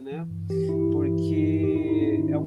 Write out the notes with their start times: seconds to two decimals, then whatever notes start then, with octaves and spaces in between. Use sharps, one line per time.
0.12 E3
0.31 G2
0.50 E3 G4
0.69 G2 E4
0.88 G2
1.07 E3
1.25 G2
1.44 G2
1.63 G#2 G4
1.76 E4
1.81 G#2
1.89 D#4
2.00 G#2 C#4
2.19 D#3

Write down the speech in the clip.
né? Porque é um